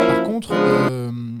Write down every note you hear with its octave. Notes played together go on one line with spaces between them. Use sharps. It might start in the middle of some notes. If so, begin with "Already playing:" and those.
Already playing: F3 A#3 C#4 E4
C#3 F3 G#3 B3 D4